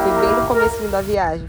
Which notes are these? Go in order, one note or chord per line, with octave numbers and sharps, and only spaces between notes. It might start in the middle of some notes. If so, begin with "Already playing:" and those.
Already playing: G3 A#3 E4 G4
A#4
A#4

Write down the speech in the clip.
foi bem no comecinho da viagem,